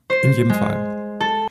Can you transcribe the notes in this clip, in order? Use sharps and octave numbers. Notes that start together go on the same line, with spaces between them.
C5
G#3
A4